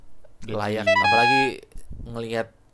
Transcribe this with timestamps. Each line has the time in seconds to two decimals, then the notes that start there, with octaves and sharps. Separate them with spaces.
0.87 E5
0.96 B5
1.04 G#5